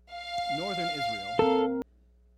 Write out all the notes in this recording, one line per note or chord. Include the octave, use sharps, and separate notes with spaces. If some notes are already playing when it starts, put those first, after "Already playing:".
F5
C4 A4 A#4